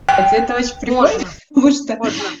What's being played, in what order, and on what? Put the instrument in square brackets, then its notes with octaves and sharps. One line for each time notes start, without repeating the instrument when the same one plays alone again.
[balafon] G5